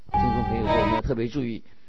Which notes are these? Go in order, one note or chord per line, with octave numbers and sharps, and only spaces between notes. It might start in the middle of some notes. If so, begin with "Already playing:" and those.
E1 B1 G3 G4 G#5
D#3 D#4 E4 D5 D#5